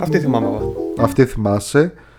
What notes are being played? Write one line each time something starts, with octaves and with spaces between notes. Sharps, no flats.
D#3 A4
B3 C4 G#4
C4 D4 F4 A#4 D5 G5
A#1 G2 B2 F4 G4 A#4
E4 F#4 G#4 B4
F#2 C#4 A5 D#6 A6